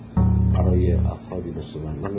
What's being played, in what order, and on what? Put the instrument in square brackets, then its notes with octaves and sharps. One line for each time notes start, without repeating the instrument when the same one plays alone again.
[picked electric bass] D#2 A2 F#3